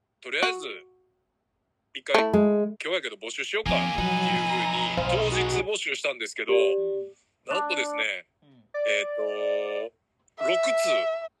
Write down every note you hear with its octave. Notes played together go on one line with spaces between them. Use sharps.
F#4
A3 E4
G#3
F3 A#3 C4 G4 G#5
F3 F#3 D#4 B4
A#5
B1 C5 F5
F#4 G#4
G4 D5
D4
D5
E5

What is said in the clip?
とりあえず、一回、今日やけど募集しようかっていうふうにうん、当日募集したんですけど、うん。なんとですね、うん。えーっと、6通、